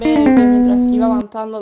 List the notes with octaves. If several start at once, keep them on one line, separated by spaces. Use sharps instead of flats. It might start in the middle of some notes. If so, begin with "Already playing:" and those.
D#4
D4
C4
B3